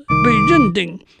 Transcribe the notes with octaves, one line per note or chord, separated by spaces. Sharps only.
C2 D#3 D6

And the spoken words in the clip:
被认定